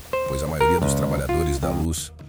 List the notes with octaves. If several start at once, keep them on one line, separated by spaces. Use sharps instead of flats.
C5
A#4
C#2
F4
F2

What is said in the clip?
pois a maioria dos trabalhadores da luz